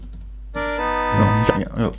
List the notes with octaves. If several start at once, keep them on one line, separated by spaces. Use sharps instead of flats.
D4 A#4 D5
B3 D#4 B4 A5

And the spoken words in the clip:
Ja, ja, ja.